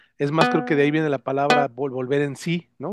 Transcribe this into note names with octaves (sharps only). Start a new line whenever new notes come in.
B3
B3